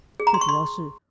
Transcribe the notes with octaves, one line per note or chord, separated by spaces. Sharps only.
G#4
A#5
C6
C#6
C6